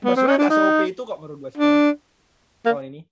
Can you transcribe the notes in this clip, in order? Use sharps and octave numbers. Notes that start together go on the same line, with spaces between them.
B3
C4
C#4
D4
D#4
D4
A#3